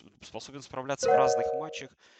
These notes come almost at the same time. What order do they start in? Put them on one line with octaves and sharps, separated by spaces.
C5 A#4 F#5 C#5 D#5